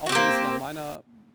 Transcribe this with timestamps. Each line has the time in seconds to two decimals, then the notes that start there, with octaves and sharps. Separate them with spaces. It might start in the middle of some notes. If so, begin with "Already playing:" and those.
0.06 F#4
0.09 C4
0.12 G4
0.15 A#3